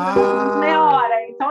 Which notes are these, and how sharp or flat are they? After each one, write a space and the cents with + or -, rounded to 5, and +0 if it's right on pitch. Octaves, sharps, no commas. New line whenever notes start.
G4 +0 B4 -45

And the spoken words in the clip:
ah. meia hora. Então,